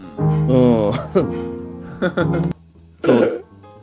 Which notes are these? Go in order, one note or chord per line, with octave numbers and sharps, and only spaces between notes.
D#2 D#3 G#3
F2 F3 A#3
D#2 C#3 F3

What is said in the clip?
うん。そう。